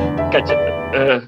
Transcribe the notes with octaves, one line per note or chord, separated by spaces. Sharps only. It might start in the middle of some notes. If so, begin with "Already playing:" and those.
Already playing: F1 E2 D3 D5
E5
D5